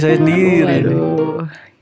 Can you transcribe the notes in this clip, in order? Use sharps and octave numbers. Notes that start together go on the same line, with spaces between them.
C3 F4
C3 D#4
F4
C3
C3
A#2
F3
C3 G4
C3 A#4